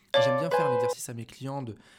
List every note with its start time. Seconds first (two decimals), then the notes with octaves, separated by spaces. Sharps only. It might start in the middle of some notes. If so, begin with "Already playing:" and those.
0.14 F4 A4 C#5 D5
0.51 B4 C5 G#5